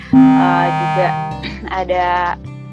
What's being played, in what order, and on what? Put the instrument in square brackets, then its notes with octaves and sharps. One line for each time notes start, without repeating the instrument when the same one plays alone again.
[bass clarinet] D#3 [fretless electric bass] C4